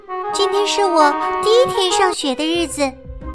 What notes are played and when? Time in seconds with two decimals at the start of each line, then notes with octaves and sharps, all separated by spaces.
0.09 F#4
0.23 G#4
0.33 D#4
0.39 F#4
0.54 D#4
0.84 D#4
1.00 F#4
1.10 D#4
1.21 F#4
1.75 A#4
1.90 G#4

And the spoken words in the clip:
今天是我第一天上学的日子，